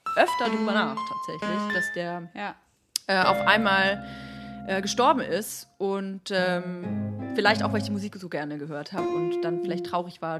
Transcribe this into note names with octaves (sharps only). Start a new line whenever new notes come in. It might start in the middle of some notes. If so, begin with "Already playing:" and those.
E6
B5
A3
C6
G#3
A6
C#2 C3 G#3 D5 F5
F3 E5
G#2 C3 G#4 D#5
C4 E4 F#4 D5
G#2 C3 A#3 C#5 E5 G#5
F4